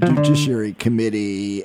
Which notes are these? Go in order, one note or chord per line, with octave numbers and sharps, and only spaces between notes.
F3
D#3
D3